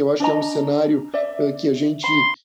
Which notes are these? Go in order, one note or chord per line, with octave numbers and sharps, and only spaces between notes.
D4 D#5 A#5
D5 E5
B5 C6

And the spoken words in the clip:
eu acho que é um cenário uh, que a gente